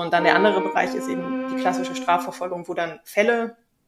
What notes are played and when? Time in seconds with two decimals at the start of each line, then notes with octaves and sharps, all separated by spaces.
0.17 D#4 A#4
0.77 C4